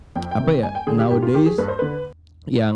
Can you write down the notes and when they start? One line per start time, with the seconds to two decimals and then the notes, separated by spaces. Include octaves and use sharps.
0.16 F2 G5
0.31 G5
0.39 C3 D#3
0.63 G2 G#5
0.75 G5
0.87 D3 G#4
0.99 G4
1.11 G#2 G4
1.22 F4
1.34 D#3 G4
1.46 G#4
1.58 G2 B4
1.68 C5
1.79 D3 B4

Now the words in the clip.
apa ya nowadays yang